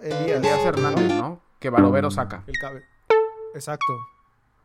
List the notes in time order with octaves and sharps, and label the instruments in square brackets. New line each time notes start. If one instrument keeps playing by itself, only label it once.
[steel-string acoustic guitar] D3 B4 F5
D#2 G#4
G2 G#3 G#4 C#5 A5
G#2 G4
F#3 D#4 F4
D4 F4 G5
[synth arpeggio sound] G2
A#6
A4
C#6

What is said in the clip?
Elías. Elías Hernández, ¿no? Que Barovero saca. El cabe. Exacto.